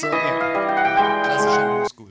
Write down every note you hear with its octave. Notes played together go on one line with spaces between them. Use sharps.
E5
E3 D#5
F5
G3
G5
F#5
G5
G#3 G5
G5
G#3
F5
F#5